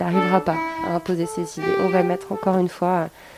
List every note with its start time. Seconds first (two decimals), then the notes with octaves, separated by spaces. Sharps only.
0.13 D4 A4
0.49 E4
1.22 A4
1.59 G4
1.95 G4
2.32 A4